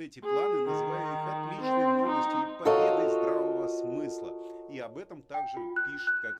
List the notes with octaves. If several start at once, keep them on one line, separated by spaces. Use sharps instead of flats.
G#4
D#3
C4
D#4
F4 F#4 A4 A#4 C#5 D#5
G5
F4
F#6
F#6